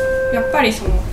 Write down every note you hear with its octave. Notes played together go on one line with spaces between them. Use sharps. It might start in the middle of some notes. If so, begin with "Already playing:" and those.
Already playing: C5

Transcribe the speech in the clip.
やっぱりその、